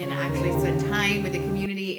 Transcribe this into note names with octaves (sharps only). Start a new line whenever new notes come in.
C#3 C#5
D#2 A#4
C5
A#4
F4
C#3 G4
D#2
C#3
D#2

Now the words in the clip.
can actually spend time with the community.